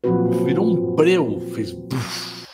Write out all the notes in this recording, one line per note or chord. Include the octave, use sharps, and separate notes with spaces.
A#2 F3 F#3 C4 F#4 B4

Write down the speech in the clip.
Virou um breu, fez.